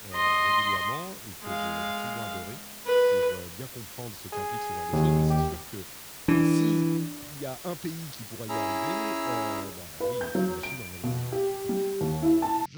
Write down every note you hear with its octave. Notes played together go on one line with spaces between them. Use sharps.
D#5 C6
G#3 F5
B4
G#4
D#2
G4
E3 D4
C#4 E4 G#4 A#5 E6
B4
G6
F#3
D7
B2
G4
G3
D#2
E4
A5